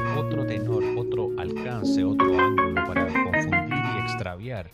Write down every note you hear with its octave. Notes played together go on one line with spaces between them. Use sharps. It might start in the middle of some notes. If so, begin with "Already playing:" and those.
Already playing: A#2 C#5 C#6
D#4
F#4
F#4
A3
C#4
F#4 C#5 C#6
C5 C6
A3 C#5 C#6
F4 F5
A#3 C#4 C#5
C4 C5
D#3 D#4 D#5
F4 F5
A#2 F#4 F#5